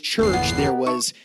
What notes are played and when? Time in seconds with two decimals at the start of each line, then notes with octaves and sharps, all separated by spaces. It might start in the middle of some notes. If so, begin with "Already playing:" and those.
0.19 G1 E2 C7
0.33 C#2 A#2 E3 B3
0.58 G4 A#4
0.87 D#4 E5 A5 C#6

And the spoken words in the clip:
church, there was